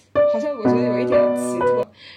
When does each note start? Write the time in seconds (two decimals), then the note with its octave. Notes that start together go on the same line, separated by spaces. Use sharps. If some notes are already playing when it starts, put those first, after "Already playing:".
0.15 D5
0.65 B2 B3
1.12 D5
1.61 B4